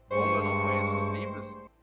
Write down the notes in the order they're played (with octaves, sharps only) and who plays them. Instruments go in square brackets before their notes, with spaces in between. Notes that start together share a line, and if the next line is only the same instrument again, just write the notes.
[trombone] G2 [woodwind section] G#3 A3 [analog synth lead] C5 [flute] C#6